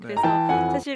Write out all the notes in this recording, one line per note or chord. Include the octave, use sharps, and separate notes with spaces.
A#5
E3 G5 A5
F2 F#5 G#5